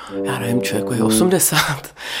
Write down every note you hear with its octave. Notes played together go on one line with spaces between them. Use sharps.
G2
G2
G2
A2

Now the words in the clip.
já nevím, člověku je 80